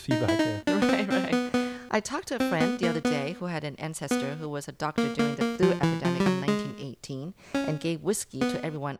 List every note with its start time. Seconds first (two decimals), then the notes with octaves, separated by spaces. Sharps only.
0.11 D#4
0.28 E4
0.40 D#4
0.67 D4
0.82 B3
0.89 C4
1.11 C4
1.32 B3
1.54 B3
2.40 C4
2.61 B3
2.83 A#3
3.05 B3
4.11 B3
4.98 A#3
5.19 A#3
5.41 A#3
5.62 F3
5.83 E3
6.05 F3
6.20 G3
6.26 F#3
6.48 G#3
7.54 C#4
8.41 B3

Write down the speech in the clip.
feedback. Yeah. Right, right. I talked to a friend the other day who had an ancestor who was a doctor during the flu epidemic of 1918 and gave whiskey to everyone